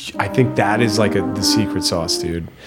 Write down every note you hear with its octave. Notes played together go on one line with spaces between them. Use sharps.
G3 D#4
D#4
G#3 G4
A#3
C4
D4
F4